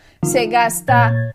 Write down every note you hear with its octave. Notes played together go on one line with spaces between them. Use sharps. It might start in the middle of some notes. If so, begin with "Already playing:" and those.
D#3 F3 F4
A#2 C#5 G#6 A6